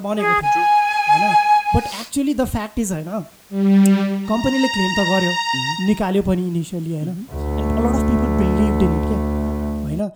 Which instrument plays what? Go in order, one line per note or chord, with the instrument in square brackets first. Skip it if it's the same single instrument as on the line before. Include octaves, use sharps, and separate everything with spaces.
[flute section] G#4
G#5
[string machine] G3
A#5
[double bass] D2 A3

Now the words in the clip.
भनेको थियो. होइन? But actually the fact is होइन कम्पनीले क्लेम त गर्यो निकाल्यो पनि इनिसियली होइन? And a lot of people believed in it क्या? होइन?